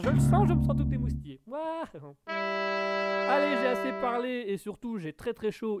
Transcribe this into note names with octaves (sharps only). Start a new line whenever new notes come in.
D1 C#2
G3 E4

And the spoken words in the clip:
Je le sens, je me sens tout émoustillé. Ouah. Allez, j'ai assez parlé et surtout j'ai très très chaud.